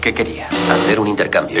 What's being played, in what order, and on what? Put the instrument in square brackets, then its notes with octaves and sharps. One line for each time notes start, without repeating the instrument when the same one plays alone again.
[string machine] F3 A#4 [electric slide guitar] D4 F#4 B4